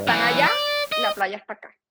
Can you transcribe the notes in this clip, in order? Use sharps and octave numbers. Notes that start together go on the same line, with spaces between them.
B1 E3
D5
D#5